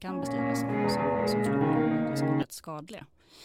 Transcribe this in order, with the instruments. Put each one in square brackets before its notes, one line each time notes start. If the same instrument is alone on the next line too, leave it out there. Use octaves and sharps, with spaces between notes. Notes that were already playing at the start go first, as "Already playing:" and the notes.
[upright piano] C#4
[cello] A#2 [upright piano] C#4
[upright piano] C#4
C#4
[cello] B2 [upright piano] G#3
[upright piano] E2
E2
[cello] A#2 [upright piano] G#3
[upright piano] G#3
C#3
[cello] B2 [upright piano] D#3
[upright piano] A#3
D#4
[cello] C#3 [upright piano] A#3
[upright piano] D#3